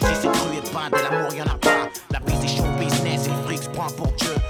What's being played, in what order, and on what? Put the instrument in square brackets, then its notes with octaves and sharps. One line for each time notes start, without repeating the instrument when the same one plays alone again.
[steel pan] G#3 B4 C5 G#5
C#4 E4 F4 A4
A4 C5 C#5
A4 B4 G#5 A5
D4 G#4 A#4 D#5 F5
[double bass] A#2 C#3